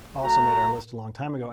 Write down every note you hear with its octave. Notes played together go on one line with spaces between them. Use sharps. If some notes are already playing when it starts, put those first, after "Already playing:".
A3 F#4 A#5